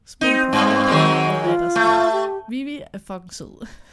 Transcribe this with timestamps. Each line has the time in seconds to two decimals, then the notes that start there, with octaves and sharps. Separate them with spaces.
0.21 C4 D#4
0.53 G2
0.90 D#3 F#3 G#3
1.44 F4
1.76 A3
2.12 G4